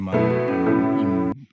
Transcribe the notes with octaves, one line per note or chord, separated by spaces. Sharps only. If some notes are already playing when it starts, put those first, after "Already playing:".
B2 A3 E4 B4
F#4
C#4
A2 A3 C#4 E4